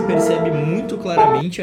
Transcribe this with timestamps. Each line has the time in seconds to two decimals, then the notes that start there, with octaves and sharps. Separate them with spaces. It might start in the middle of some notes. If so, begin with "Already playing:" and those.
Already playing: G3 A3 A#3 G4 A4 A#4
0.14 E4 E5
1.17 A4 A5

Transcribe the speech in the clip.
percebe muito claramente